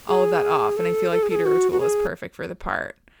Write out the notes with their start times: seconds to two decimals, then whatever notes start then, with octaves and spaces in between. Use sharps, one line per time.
0.09 G#4
0.77 A4
1.11 A4
1.23 G#4
1.30 A4
1.35 G#4
1.45 F#4
1.72 F#4
1.80 G#4